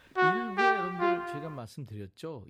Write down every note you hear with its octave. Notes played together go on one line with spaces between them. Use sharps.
F#4
G4
F4